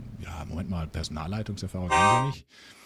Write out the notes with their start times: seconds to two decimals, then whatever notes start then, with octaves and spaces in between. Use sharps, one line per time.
1.91 D#4 G4 C5 A#5